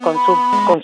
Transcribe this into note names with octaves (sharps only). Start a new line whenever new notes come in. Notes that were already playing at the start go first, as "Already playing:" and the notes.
Already playing: B3
B5
G#3